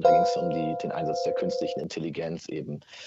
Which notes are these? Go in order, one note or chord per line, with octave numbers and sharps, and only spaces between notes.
B4 C5 F5